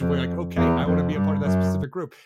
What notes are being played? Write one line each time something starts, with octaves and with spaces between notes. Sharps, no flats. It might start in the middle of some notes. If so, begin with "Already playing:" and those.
Already playing: F2
E2
F2
G2
F#2